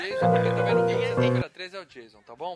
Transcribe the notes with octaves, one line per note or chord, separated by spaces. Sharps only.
C5
A#2 F3 B4
B4
B4
B4
A#2 F3 A#4
B4
B2 C5